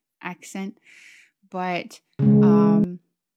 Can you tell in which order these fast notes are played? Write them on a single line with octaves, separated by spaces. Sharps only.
C#3 G#3 E3